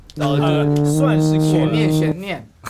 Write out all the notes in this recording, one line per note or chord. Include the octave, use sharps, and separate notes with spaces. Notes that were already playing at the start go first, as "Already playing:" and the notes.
D3
D#3
D#3